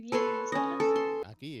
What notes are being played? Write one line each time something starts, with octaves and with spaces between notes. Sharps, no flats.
A4 B4 C#5 C6
C#4 D#5
A4
C6